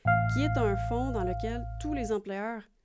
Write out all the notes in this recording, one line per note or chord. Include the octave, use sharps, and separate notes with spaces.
A1 F5